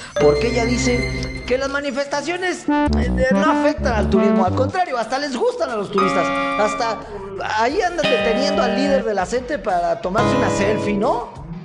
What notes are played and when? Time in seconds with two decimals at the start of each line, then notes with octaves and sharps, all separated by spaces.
0.16 B1 C3 A4 D5 C7
2.68 D4
2.87 D2
3.04 B1
3.31 G3
3.46 D4
3.78 C#2
3.93 D2
4.14 A3
4.48 G2
5.98 C#4 F5 D6 D#6
8.04 G3 D#5
10.18 G#2 C#3 G#3 D4 E4 B4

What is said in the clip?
porque ella dice que las manifestaciones eh, no afectan al turismo, al contrario, hasta les gustan a los turistas, hasta ahí andan deteniendo al líder de la gente para tomarse una selfie, ¿no?